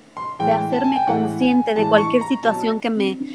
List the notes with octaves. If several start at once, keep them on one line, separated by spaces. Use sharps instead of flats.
C6
A2 E3 G#3 G5
A5
G#5
G5
A2 E3 G#3 F#5
G#5
A2 E3 G#3 A5
C#6
A#5
B2 F#3 A5